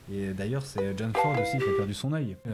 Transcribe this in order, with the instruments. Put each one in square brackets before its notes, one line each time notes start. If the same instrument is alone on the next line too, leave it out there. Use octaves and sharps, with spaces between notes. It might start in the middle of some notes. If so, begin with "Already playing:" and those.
[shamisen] B4
[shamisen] G4 B4 A5 [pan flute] F5
[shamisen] E4 B4
[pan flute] G4